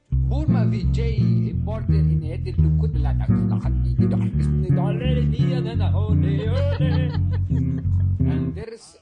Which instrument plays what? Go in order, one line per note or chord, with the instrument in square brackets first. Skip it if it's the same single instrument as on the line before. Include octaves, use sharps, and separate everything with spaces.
[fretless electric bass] C2
A#2 F3 A3
C2
A#2 F3 A3
E1
D#2 D#3
E1
D#2 D#3
B1
A2 F#3 A#3
B1
A2 F#3 A#3
D2
C#3 F3
D2
C#3 F3
F#1
F2 D3
F#1
F2 D3
F#1
E2 C3
F#1
E2 C3